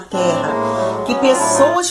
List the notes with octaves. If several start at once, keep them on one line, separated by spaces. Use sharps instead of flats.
A2 C4 D4
A2 G#3 A#3
F#3 G3 A3
G#3
F#3 B3 C#4
C4 D4
F4
A2 D4 E4
D#4 F4